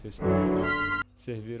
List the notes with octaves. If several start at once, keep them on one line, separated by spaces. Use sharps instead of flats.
F#2 D3 E3 F#3
C6 F6 B6